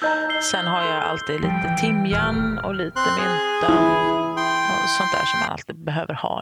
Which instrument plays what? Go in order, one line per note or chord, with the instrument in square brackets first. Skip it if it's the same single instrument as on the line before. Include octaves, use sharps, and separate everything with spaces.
[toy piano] D#4 D#5 A#5 [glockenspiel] E6 G6
[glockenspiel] E6 C7 G7
[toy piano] A4 C6
[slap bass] F3 G3 [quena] G5
[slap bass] E3
[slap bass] D#1 [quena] F6
[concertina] C4 C6 F#6
G#4
[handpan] E4
[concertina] G5 C6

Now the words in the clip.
Sen har jag alltid lite timjan och lite mynta och sånt där som man alltid behöver ha.